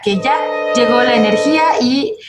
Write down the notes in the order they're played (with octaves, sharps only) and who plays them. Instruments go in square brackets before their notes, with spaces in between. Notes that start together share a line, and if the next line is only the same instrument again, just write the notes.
[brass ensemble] D4 A4 B4 C5 D#5